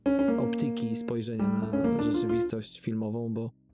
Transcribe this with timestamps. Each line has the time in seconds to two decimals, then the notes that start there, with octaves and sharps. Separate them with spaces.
0.06 C#4
0.19 C#4
0.28 A#3
1.39 G3
1.62 A3
1.73 C#4
1.84 A#3
1.99 D4
2.14 F4
2.29 F4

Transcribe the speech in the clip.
optyki spojrzenia na rzeczywistość filmową, bo